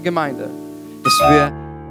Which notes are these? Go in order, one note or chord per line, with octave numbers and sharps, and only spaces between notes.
D#6
D5 E5 F#5